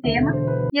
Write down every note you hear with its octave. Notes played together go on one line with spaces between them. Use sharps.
E1 D2 D3 E5
C5
B4